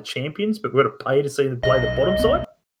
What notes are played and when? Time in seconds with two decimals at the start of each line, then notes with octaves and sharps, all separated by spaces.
1.63 B1 D#5
2.16 E1 C2 B3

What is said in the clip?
champions, but we've got to pay to see them play the bottom side.